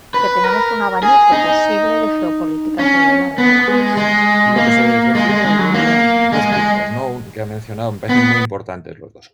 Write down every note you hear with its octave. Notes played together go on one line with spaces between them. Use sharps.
B4
A#4
G#4
D#4
C#4
B3
G#3
G#3
A#3
G#3
G#3
G#3
F#3
A#3
G#3
G#3
B3